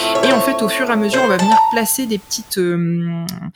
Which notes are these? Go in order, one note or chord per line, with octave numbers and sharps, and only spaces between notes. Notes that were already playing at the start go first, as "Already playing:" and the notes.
Already playing: A2 A3 C4 F4
C#5
C5
C#5
C5
A5
A#5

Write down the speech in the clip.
Et en fait, au fur et à mesure, on va venir placer des petites, euh,